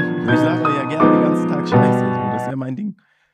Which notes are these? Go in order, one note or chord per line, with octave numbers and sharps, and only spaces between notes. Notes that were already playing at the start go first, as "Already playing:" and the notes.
Already playing: F3 B3 D4 G#6
B2 B3 D#4 G6
D#6
F3 G#3 B3 D#4 D6
B2 G3 B3